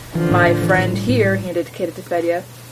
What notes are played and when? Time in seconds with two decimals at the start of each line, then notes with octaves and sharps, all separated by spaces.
0.15 D3 E3 F3
0.31 A2
0.47 A2
0.62 E3
0.78 A2
0.93 G3
1.09 A2
1.24 G3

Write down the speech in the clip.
My friend here, he indicated to Fedya,